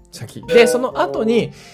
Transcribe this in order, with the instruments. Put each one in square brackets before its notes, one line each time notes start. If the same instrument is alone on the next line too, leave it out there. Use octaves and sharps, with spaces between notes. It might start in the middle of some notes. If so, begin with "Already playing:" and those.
[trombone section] D#3 [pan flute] B4
[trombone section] C#3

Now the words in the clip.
先。で、その後に、